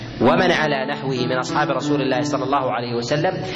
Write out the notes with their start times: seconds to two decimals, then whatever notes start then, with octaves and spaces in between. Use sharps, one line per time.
0.21 B3
0.52 A3
1.16 E3
1.49 E3
1.81 D3
2.13 D3